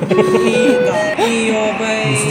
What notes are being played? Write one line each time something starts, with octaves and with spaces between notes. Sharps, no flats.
F#4
B4
D#5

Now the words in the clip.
I da, i ovaj,